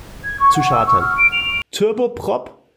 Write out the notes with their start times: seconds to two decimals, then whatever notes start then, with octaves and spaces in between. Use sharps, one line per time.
0.24 G#6
0.39 C#6
0.54 F#5
0.71 E6
0.86 C#6
1.00 F6
1.17 D7
1.32 F7